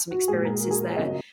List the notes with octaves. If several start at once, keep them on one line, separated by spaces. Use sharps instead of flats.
F#4
A#2 G#3 G#4
A#4
F#4
G#4
A#4
C#5
C#3 F#3 D#5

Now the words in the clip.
some experiences there